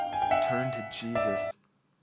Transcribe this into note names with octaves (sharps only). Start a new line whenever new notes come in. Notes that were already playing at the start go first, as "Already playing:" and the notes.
Already playing: F5 G5
G#5
G5
E5 F#5
D5 E5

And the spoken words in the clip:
Turn to Jesus.